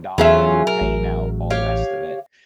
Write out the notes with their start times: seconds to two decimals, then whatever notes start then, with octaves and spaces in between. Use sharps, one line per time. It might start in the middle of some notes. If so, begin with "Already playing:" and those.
0.18 E2 F#3 C#4 F4 G#4 E5
0.67 A#4
0.81 A1
1.50 G4 C#5 F5